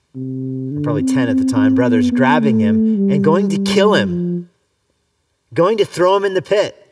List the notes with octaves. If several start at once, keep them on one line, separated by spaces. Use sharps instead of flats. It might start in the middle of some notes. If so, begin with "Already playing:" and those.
C3
D3
C4
C4
C4
B3
B3
A3
G3
F3